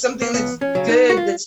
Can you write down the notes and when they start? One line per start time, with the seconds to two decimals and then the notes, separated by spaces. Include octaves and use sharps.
0.22 A#3
0.34 C#2 B3
0.61 C#4
0.75 C#3 F#3
0.88 D#4
1.09 F#4
1.17 F4